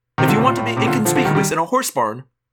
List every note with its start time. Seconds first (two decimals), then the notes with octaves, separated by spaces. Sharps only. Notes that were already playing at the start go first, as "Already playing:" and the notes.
0.18 C3 D#3
0.28 A#2 D3
0.38 A2 C3
0.47 A#2
0.57 A2
0.66 A#2
0.77 A2 C3
0.86 A#2 D3
1.05 D3 F3
1.15 D3 F3
1.24 D#3 G3
1.35 D#3 G3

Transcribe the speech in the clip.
if you want to be inconspicuous in a horse barn,